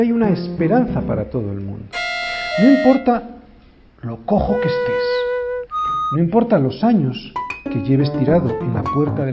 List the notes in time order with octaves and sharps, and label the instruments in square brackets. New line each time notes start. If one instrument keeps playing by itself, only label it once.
[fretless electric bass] F3
D#3 F3 F#3 C4
C#2 F3 G3 B3
[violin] E5 F5
[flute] D#5
B4
D#6
[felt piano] B5
D#7
C#4
D3
D4
F#2
A4
F3
F1
C#6
A1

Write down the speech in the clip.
hay una esperanza para todo el mundo. No importa lo cojo que estés, no importa los años que lleves tirado en la puerta de